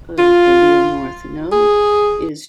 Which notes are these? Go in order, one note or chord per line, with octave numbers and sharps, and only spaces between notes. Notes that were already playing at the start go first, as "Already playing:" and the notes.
F4
G#4